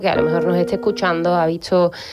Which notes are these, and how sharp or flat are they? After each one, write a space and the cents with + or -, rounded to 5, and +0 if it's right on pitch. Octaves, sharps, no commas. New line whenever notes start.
B3 -10 A#4 +0